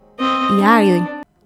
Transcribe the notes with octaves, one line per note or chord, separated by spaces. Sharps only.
C4 D#5
D4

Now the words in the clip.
Οι άλλοι.